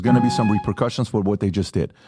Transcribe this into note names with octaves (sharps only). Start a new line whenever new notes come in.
C#3 F#3 B3 G#5